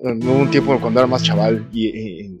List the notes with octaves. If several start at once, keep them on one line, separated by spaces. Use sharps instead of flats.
A2 E3 E4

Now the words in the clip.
hubo un tiempo cuando era más chaval y,